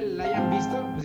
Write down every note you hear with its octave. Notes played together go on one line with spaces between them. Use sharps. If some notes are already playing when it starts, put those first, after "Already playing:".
Already playing: C#3 C4
F5
G#2 F3 C4 G5
G5
G5